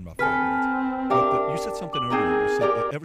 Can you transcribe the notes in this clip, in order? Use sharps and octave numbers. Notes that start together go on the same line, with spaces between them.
C4 A4 B4 G#5 F6 B6
D4 G4 A#4 E5 G5 D6
D6 F#7
C4 D#4 G#4 A#4
G4 A#4 D5